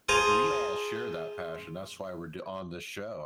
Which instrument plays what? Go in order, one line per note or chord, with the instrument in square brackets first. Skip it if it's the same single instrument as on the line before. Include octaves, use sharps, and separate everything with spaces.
[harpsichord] F4 G#4 C5 A5 A#5